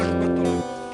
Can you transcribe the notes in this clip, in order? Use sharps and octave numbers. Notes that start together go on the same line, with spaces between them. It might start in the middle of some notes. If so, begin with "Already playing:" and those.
Already playing: F2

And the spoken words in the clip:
kebetulan.